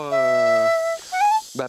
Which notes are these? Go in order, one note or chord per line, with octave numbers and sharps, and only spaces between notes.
E5
F#5
G#5
A5